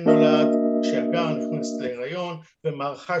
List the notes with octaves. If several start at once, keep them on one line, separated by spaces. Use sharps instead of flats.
A#3 D4 F#4 A#4 D#5 E5